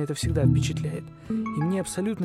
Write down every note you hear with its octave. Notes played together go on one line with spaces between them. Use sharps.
E2 A#2
B2 D#3
A3
C#6
G#5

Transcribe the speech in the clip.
это всегда впечатляет. И мне абсолютно